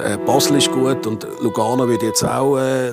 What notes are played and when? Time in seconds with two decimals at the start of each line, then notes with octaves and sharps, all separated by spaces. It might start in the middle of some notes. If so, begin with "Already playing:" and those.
0.11 E3 F#3
1.30 B4